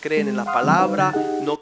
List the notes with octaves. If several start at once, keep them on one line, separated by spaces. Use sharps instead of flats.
G#3
F5 F#5 C6 D#6 F6
D3 F3 F#3 G#3 C4
G3 D#4 B4 C5 F5
D3 A6
D#4 G4 G#4 F#5